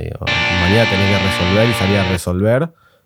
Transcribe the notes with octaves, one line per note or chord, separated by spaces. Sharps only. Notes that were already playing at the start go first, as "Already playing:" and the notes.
A#2 D4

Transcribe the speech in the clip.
Digo. Mañana tenés que resolver y salir a resolver.